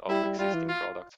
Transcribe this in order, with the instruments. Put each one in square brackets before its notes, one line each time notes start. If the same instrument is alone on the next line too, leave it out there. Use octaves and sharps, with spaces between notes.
[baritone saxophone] G3 [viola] E4
[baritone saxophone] G3
[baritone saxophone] G3 [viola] F4
[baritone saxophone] E3
[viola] F4